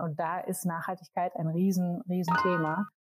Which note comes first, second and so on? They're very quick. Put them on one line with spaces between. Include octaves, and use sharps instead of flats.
A#5 D#6 F#6 C6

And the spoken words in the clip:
Und da ist Nachhaltigkeit ein riesen, riesen Thema.